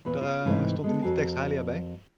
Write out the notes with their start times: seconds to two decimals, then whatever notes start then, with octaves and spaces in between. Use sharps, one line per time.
0.05 E2 A#2 B4
0.21 F4
0.45 G#2 C3 E3 A3
0.84 G#3 B3 A4
1.02 F2 F#4 A#4 F5 G#5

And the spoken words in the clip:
Daar, eh, stond er niet de tekst Hylia bij?